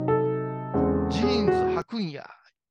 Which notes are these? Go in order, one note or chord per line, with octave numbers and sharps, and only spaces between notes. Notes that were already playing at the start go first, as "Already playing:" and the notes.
Already playing: C3 F#3 C4 D#4
A4
E2 C#3 G#3 C4
G#4
F#4